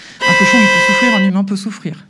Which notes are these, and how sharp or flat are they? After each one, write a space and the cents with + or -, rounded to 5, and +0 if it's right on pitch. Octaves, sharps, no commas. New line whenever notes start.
C5 +0 B5 +0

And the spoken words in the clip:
un cochon il peut souffrir, un humain peut souffrir.